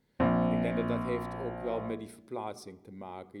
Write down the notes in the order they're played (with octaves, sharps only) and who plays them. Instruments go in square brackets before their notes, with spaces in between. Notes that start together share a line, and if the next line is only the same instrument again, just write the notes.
[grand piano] A#1 [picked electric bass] A#3 C4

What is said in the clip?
En ik denk dat dat heeft ook wel met die verplaatsing te maken.